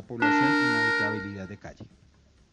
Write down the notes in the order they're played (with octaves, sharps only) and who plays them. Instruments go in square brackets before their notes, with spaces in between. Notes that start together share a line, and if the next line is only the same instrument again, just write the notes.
[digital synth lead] D4 [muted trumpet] A#4